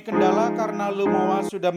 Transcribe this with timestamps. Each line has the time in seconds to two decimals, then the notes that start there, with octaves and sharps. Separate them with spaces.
0.12 F3 G#3 D#4 G#4
1.05 F3 G#3 D#4 G#4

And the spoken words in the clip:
kendala karena Lumowa sudah